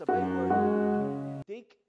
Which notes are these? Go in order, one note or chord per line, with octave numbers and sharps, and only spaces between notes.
F#2 F#4
G#3 F#4
C#3